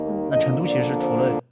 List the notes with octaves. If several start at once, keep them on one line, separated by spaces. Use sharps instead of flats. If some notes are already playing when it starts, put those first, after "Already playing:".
Already playing: D#2 D#3 A#3
F2 D3 F3 A#3 D#5
D5
C5